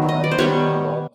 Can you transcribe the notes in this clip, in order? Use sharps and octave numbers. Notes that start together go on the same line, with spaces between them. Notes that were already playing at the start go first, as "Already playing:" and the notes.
Already playing: D#3 F#3 B3
D#5
D5
C5
D#3 G3 B3 C#5